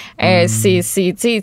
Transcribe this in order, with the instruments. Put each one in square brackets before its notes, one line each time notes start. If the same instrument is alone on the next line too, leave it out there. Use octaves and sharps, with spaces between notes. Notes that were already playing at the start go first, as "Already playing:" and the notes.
[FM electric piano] A2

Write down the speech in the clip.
Euh, c'est,